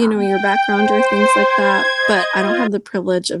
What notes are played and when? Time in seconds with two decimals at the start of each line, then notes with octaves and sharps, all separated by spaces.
0.14 G5
0.74 C5
1.35 G#6
1.97 D#5
2.36 F4